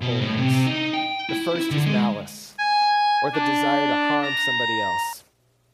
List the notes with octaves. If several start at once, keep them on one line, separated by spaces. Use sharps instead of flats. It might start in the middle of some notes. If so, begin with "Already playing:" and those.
B2
A2
C3
D#4
G5
E4
E4
D3
G#3
G#5
D4
A#5